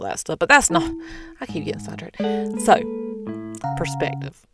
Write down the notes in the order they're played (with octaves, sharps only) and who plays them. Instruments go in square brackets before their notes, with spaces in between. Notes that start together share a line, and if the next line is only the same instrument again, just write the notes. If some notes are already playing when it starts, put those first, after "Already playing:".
[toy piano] E4
[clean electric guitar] G#2
[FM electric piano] G#3 A4 [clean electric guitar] D5 F#5
[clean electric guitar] A#3 B4
A2 E4
[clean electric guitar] C#3 [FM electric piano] F5 F#5 A#5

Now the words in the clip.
that stuff. But that's not, I keep getting sidetracked. So, perspective,